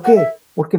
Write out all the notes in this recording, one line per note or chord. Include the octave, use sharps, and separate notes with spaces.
F#5
E5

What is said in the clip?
qué? Porque